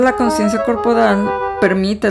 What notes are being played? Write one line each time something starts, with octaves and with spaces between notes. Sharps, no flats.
G#4
D#4
E5
C#5
G#4
G#4
B4
G4
G4
B4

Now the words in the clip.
la conciencia corporal permite